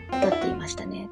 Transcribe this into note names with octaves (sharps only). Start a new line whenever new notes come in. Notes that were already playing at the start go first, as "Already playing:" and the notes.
C4
D4
E4
F#4